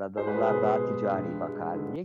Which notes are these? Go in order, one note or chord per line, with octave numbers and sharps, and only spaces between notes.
G#3 C5
B4
G#4
B2 B4
G#3
G2
G#3
D3